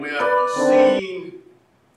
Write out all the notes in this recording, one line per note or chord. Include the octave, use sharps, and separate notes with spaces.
B4 D5
D3 D#3 C4